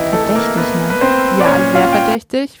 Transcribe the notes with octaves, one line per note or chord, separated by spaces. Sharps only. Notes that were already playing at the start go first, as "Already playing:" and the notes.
Already playing: C3 D#3 E3 D#4 E4
A3 A4
A4
A#3 A#4
B3 B4
B4
C4 C5
D5
A#2 C#4 C#5
F4 F5
G5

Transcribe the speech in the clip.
Verdächtig, ne? Ja, sehr verdächtig.